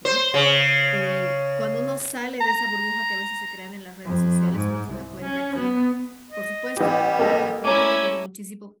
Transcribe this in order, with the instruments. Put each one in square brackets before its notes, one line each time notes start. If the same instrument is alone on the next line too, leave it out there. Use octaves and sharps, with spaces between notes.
[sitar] C5
C#3
[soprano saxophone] A#5
[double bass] F2
G#2
C2
C#4
B3
[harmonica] D#5
[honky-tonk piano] A1 G4 [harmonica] G3 B3
[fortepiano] A#3 A4 D#5
[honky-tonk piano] A3 A#5 [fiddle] C#4 E4 [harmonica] D5 G#5